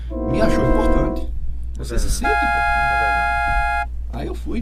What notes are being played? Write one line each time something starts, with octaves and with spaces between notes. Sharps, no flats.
A#3 B3 D#4 E4 F#4 C5
F5 G#5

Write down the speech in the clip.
me achou importante. Você É. se sente importante. É verdade. Aí eu fui,